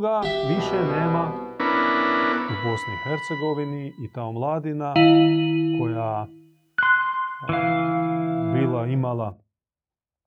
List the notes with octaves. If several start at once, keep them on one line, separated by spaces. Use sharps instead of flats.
G4 E5
C2 B2
B3 C#4 D4 E4 A#4 B4
B5
D#3 E4 F5 D#7 F#7
C6 F#6
E3 F5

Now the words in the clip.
ga, više nema u Bosni i Hercegovini i ta omladina koja bila imala